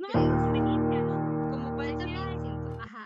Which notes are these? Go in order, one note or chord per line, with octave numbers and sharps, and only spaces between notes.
D#2 A#2